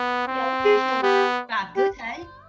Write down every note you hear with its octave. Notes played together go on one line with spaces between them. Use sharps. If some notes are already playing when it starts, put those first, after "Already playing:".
Already playing: B3
C4
G#4
B3 G4
G4